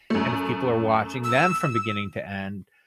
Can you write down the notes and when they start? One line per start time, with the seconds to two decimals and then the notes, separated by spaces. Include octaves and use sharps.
0.10 F#2 A3
1.24 E6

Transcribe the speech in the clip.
And if people are watching them from beginning to end,